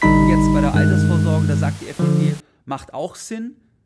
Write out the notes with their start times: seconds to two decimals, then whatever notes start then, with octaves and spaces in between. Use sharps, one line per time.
0.02 A1 D3 G3 D#4 B5 B6
0.74 G2 D#3 G#3 F#6
1.99 D3 F3